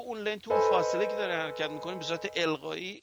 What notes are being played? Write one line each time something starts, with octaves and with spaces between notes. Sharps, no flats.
A4 B4 C5 D#5 G#5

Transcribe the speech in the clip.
اون لین تو اون فاصله که داره حرکت می‌کنین به صورت القایی